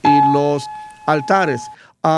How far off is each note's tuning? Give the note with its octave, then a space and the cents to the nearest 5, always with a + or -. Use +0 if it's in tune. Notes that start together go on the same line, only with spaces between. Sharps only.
G#5 +40